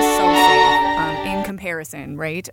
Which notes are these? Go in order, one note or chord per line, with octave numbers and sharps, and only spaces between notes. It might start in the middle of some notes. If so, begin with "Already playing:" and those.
Already playing: D4 F#4 A4
A#5
D4 G4 A#5